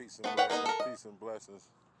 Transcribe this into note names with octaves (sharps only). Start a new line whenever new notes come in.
A3 B3 C4
B4 C#5 F#5 G5
A#3 B3 D#4 D#5
A4 A#4
D#5